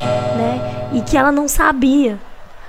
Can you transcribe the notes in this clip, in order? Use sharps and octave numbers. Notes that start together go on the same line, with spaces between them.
G#2 B2 D3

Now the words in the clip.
né? E que ela não sabia.